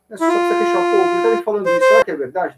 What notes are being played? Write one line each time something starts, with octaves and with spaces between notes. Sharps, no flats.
E4
F4
C5
C5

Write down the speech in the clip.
Você só precisa questionar, pô, ele está me falando isso, será que é verdade?